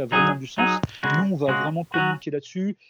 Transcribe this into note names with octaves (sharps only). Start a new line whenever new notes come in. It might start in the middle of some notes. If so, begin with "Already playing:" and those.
F#3 D#4 G#4
F#3 D#4 G#4
C#3 G#3 F#4
C#3 G#3 F#4
F#3 C#4 F#4